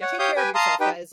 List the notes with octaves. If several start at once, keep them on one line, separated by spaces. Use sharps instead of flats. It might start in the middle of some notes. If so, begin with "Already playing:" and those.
C#5 F#5
G4 C#5 F5 D#6 G6
G4 B4 G5 G#5
F5 A5 A#5 C6 D#6
D#4 G4 B4 G5